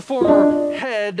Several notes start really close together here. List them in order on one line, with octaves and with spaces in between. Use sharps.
F4 D#5 D4